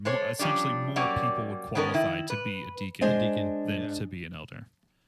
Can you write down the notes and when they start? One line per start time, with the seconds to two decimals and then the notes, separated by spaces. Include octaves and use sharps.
0.05 G#3 A4 C5 C#5
0.39 F3 G3 C#4 D4
0.96 F#3 G3 A#3 C#4 D5
1.75 D#3 B3 C#4 A4 A#4
1.94 D#3 E4
2.30 B4
3.01 G#3 D4 C5 D#5 G#5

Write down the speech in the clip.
Mo- essentially, more people would qualify to be a deacon, A deacon, than yeah. to be an elder.